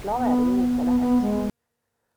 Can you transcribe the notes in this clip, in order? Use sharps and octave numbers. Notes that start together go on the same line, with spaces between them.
B3
B3
B3
G#3